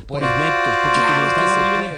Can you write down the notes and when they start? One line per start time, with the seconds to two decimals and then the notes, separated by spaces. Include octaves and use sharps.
0.21 F4 F#4 C5 D5